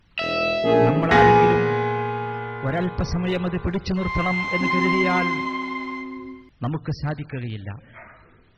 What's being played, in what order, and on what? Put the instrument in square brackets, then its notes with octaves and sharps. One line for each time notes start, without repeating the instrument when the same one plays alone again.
[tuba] E1 [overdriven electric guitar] E5
[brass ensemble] A#1 A3 G#4 [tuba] C#4 [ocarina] A#4
[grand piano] A#2 B3 G#4 F#5 G#5 A#6
[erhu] C6
[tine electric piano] C4 F#4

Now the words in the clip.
നമ്മളാരെങ്കിലും ഒരല്പസമയം അത് പിടിച്ചു നിർത്തണം എന്ന് കരുതിയാൽ നമുക്ക് സാധിക്കുകയില്ല.